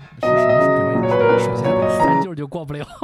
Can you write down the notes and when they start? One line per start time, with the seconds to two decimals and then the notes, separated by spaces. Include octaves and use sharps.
0.23 B2 F#3 D#5
0.36 E5
0.49 D#5
0.59 C#3 F#3
0.93 A#2 F#3
1.03 C#5
1.11 B4
1.20 A#4
1.29 A#2 F#3 B4
1.64 A#2 F#3 C#5
1.82 D#5
2.00 C#3 E3 A#5